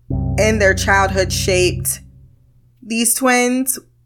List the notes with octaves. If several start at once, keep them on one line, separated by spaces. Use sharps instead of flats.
C2 F#2 C3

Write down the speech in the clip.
in their childhood shaped these twins.